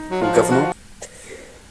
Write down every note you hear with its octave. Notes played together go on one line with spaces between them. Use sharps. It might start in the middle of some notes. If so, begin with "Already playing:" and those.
Already playing: D#4
F#3
F3 F4
F#4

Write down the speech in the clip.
говно.